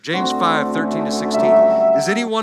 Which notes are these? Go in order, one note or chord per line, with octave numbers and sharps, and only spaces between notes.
D2 D3 A3 C4 F#4
C#4
F#3 G3 E5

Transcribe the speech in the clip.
James 5 13 to 16. Is anyone